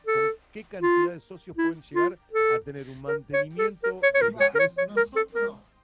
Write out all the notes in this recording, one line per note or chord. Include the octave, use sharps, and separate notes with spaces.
A4
F4
E4
F4
A4
A#4
C#5
A4
A#4
C#5
C#5
A#4
C#5
A#4
C#5
C#5
A#4
A4
A#4